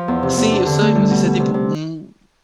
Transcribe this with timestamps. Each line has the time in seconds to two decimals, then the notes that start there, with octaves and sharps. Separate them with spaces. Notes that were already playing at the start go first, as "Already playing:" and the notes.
Already playing: F3
0.08 E2
0.23 C3
0.37 E2
0.52 D4
0.66 D3
0.81 A3
0.96 G3
1.10 B2
1.25 B2
1.40 C3
1.54 C3